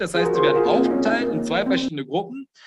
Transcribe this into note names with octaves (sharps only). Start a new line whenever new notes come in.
F4 G#4
F#4 A#4
G#4 C5
F#4 A#4
F4 G#4
A#3
C4
D#4
C#4
D#4
A#3
C4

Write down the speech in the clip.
Das heißt, die werden aufgeteilt in zwei verschiedene Gruppen.